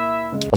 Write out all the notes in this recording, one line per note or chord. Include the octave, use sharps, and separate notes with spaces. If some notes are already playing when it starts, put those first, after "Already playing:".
Already playing: A#2 A#3 E4 E5
C#3 G#3